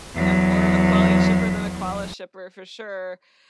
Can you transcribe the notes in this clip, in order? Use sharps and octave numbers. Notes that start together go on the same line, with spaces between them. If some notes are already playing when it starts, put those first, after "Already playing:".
E2 F#3